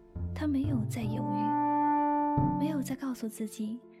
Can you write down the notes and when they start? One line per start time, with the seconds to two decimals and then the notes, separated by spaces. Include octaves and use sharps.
0.16 F2
0.64 A2 C3
1.02 B2 D4
2.37 C#3 F#3 C4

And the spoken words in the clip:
他没有再犹豫，没有再告诉自己